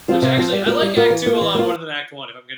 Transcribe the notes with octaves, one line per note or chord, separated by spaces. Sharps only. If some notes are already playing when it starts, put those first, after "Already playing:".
F3 C4 F4 C5
C3
F3 C4 F4 C5
G3
A#3 F4 A#4
G3
A#3 F4 A#4
E3
A#3 F4
E3
A#3 F4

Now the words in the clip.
Which actually, I like Act Two a lot more than Act One, if I'm going